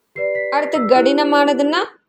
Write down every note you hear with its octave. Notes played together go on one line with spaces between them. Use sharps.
G4 B4 D5 C7
B6
E6
E4 G4 C5 F#6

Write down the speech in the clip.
அடுத்து கடினமானதுன்னா